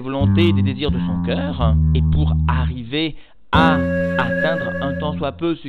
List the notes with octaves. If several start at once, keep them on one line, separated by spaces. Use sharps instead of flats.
G2
F2
D#2
F2 C#5